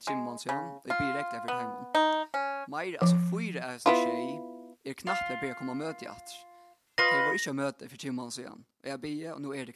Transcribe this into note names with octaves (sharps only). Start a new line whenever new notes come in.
G#3
C#3
F4
B3
D#4
C#4
F3
B3 E4 F4
F4
F4 B4 D#5 A#6